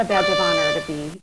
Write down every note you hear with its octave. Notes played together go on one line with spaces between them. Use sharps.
D5